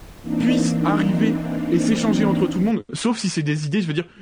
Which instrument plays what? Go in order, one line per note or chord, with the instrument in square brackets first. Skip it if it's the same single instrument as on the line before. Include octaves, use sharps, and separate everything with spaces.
[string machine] E3 A#3 C4 D4 D#4